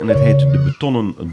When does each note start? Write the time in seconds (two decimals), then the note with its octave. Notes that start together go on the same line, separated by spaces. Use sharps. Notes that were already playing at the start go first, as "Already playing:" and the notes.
Already playing: A#4
0.09 C#5
0.15 C#3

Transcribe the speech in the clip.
en het heet De Betonnen